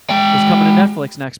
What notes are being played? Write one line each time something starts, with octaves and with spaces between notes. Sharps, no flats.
G#3 G5